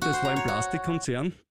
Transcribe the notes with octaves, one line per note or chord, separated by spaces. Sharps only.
F#4
C5
A#5
C#5
F#4